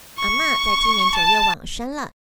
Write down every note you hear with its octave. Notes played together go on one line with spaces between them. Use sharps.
C#6
A5